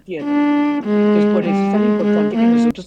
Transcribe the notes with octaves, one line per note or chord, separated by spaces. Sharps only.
D4
G#3
G3
G#3
G#3
A#3